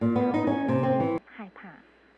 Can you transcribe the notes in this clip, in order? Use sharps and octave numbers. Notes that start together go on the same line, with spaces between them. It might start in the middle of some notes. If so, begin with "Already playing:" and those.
A#2
B3
D#4
C#4
C3
C4
E3